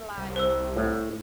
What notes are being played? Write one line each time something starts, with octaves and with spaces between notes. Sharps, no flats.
C2
C5 E6
A2